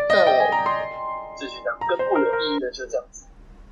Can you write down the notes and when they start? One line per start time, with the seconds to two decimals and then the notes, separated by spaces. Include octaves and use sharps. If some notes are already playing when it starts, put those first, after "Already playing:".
Already playing: D5
0.10 D#5
0.27 G5
0.40 G#5
0.52 A#5
0.66 C6
1.81 A#5
1.99 C5
2.15 A#4
2.33 A#4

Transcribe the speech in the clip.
嗯，就是这样，跟部有意义的就这样子。